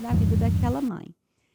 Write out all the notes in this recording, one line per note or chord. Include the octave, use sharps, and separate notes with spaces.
A1 E2 G2